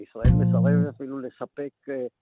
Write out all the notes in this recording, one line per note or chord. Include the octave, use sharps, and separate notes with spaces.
A#2 F3